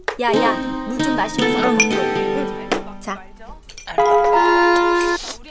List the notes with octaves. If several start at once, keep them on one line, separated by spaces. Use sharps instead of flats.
C4 D#4
D#4
B3 A4
G4 A4 D#5
G3
G#4 F5 B5
F4 A#5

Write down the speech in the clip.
야, 야, 물좀 마시면서 먹어. 응. 자, 알았다. 우리